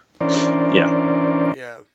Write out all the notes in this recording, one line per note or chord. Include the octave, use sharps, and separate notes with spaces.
E3 C#4 D4 A#4 C5 D5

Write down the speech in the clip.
Yeah. Yeah.